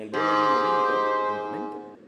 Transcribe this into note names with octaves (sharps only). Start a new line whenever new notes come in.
G#2 G4 C5